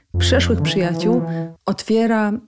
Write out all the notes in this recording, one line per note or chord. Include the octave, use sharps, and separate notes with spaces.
F2
D3
E3
E3
F3
E3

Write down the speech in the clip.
przeszłych przyjaciół, otwiera